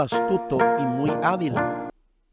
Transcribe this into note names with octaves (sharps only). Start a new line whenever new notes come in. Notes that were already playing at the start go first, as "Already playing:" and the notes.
A#3 F4 A#4
A#3 F4 A#4
D#3 A#3 D4 F4
D#3 A#3 D4 F4